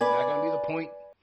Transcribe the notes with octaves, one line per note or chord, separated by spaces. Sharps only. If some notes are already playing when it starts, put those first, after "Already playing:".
B4 D5 G#5